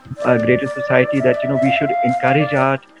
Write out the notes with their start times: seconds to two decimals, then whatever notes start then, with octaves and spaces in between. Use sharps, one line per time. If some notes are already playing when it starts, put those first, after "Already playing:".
0.18 D5
1.19 E5
1.31 D5
1.43 E5
1.54 E5
1.65 F5
1.76 E5
1.88 F5
2.22 F5
2.39 D5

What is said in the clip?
uh, greater society that you know we should encourage art.